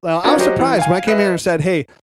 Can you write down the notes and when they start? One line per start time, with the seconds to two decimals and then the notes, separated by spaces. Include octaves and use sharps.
0.24 C#4 D4 F4 F#4 A#4 B4
0.38 F#3 F#4 G4 C5 D#5
0.59 E3
0.79 F5 G#5
1.07 B4 D#5 E5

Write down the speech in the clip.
Now, I was surprised when I came here and said, "Hey,